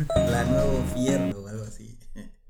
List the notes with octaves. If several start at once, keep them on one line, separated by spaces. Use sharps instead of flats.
E5
D#2 C#3 F#3 D#5
F#3 C#4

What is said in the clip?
La nuevo fierro o algo así.